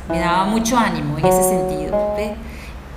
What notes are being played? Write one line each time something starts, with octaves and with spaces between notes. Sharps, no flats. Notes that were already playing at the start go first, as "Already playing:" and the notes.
E3
F#3
G#3